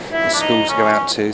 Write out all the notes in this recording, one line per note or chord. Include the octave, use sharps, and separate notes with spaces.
E4
D4
D#4
C#4